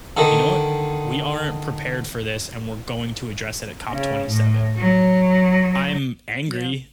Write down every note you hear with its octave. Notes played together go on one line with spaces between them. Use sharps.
D3 D#3
C#3
A2
F#3